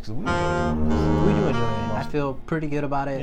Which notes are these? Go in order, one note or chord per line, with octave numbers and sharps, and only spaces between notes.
D#2 F3
G#2
A#3